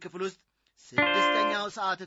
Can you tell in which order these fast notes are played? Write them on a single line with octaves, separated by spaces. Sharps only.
D4 F4 C5